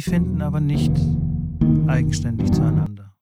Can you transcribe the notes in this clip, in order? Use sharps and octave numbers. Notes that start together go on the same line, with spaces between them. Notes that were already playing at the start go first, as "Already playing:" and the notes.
E1 F#3
F1 D#2
F#1 D#3 A#3
E2 G2 B2
F#1 D#3 F#3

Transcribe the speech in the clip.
finden aber nicht eigenständig zueinander,